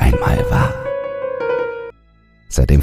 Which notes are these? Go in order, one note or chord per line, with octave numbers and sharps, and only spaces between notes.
B4
B4
C5
C#5
C#5
C5
A#4
B4
A#4